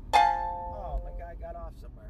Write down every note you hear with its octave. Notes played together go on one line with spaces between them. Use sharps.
F3 F5 G#5 A5